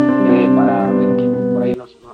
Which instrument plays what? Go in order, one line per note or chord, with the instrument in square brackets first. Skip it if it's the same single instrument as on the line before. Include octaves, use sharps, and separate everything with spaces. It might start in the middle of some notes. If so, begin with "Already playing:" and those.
Already playing: [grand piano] C3 D4
C4
G3
C4
C3
C4
G3
B3
B2 B3
G3 B3